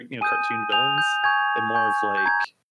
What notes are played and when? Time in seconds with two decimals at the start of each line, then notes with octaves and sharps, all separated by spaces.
0.21 G#5 D#6 G6 D#7
0.72 G#5 D#6 G6 F7
0.98 G6
1.24 G#5 C#6 G6 G#6
1.74 G#5 C#6 G6
2.18 G6
2.26 A#5 C#6 G#6